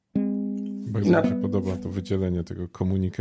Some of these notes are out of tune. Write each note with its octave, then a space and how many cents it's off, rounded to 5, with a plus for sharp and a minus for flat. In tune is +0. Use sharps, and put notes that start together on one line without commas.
G#3 -35 C4 -15
G3 +0 B3 +0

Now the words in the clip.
Bardzo mi się podoba to wydzielenie tego